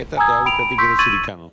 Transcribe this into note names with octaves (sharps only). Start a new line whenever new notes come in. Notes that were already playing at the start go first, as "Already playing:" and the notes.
G#5 A#5 D#6 E6 G#6
G5 B5 D7 F7
C6 C#6 E6 G6 B6
C#6 E6 G#6 A6 D#7 F#7